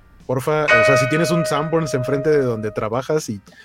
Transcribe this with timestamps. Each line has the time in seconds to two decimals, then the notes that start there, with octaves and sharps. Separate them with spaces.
0.68 D#5 D#6 F#6 A#6 C#7 D#7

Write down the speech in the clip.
Porfa, o sea, si tienes un Sanborns enfrente de donde trabajas y